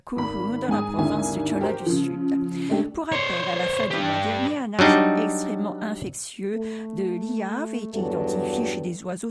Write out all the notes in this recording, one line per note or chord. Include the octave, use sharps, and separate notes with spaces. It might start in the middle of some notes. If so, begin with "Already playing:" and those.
G#1 B5
G#2 G#4 G#5 D#6
G#1 D#2 D3 E4 G#5
F#4 G4 A#4 C5
C#3 F3
G#3 A3 D4 G4 A4
C5 C#5
D4 G4
F#3 G3 D4 D#4
A3
E2 G2 F#3 F#4 A4